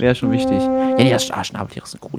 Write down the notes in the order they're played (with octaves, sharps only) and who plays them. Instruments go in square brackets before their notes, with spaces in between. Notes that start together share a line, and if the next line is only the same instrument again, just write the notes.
[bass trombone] C4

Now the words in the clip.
Wäre schon wichtig. Ja, nee, das, ah, Schnabeltiere sind cool.